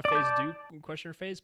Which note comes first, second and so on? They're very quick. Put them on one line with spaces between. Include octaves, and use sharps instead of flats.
D5 D6 A5 G6